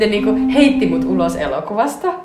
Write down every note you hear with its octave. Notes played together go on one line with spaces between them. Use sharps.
C4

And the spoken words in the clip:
ne niinku heitti mut ulos elokuvasta.